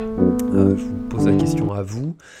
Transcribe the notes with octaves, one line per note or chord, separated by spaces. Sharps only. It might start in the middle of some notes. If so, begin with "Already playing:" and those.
Already playing: A3
F#2 B3
G2
G2 D3
E3